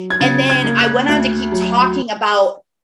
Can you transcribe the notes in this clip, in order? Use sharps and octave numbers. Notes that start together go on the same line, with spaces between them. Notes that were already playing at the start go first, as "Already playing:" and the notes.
Already playing: F#3
G#6
C#3 A6
G#6
A#3
F#6
D2
F#3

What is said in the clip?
And then I went on to keep talking about